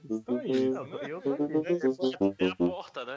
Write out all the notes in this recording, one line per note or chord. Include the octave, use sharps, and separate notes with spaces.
A2
B2
C3
C#3
D3
D#3
F3
C3
C3
G2
F#2
F2